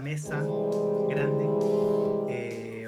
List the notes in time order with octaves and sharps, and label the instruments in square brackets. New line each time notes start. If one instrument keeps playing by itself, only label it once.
[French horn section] C3 E3 G3 G#3